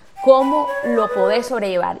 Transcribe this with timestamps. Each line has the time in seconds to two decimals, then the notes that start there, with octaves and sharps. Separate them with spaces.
0.17 G5
0.39 B5
0.67 C#5
0.82 D5
0.96 D#6
1.09 B4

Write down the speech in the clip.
cómo lo podés sobrellevar.